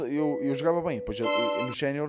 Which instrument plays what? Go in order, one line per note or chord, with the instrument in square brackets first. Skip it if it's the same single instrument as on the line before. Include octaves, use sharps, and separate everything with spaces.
[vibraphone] B4
[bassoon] D4 [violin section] C6 E6